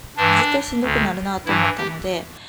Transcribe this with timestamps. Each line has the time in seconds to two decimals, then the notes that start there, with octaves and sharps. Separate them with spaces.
0.17 G2 E3 D4
0.82 D2 D3
1.46 G2 E3 E4
1.78 G4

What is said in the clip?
絶対しんどくなるなと思ったので